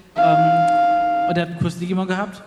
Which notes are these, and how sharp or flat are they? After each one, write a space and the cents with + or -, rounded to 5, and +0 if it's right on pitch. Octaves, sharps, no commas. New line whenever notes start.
D#4 -5 F5 +0